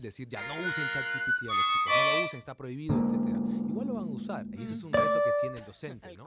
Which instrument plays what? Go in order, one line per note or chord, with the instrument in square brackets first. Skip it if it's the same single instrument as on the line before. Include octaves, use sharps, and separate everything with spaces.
[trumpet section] G#3 F4 A#4
[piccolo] F#6
[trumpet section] D4 C#6 [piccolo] D#6
[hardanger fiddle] D#5 D6 [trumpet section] A5 B5 [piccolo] C#6
[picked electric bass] G#2 D3 A#3
[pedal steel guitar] D5 D6